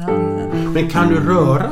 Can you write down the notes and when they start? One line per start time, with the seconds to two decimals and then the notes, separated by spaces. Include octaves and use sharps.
0.08 G2 G4 A4
0.52 E3
0.96 G2
1.38 E3